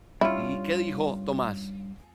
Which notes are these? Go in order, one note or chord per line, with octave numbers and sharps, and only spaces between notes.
G2 C#4 E4 F4